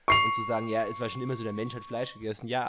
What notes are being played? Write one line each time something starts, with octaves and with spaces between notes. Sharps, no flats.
C#6 C7 F7